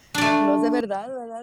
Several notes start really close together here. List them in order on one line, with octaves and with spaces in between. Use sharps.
D4 D5 A3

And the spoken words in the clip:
no es de verdad, ¿verdad?